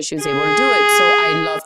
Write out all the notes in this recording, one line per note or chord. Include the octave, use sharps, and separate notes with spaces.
G#4